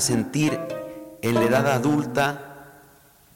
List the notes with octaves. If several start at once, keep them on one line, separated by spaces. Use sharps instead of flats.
C4 D4
E3 C5
D#4 D5
G3 A3 E4 A4 D#5 B5
B2 A#3